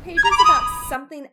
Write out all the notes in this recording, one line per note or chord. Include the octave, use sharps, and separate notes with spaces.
G#6
A#5
D6
B5
D#6